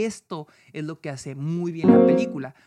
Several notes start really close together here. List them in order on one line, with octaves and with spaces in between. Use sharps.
F#3 A#3 C4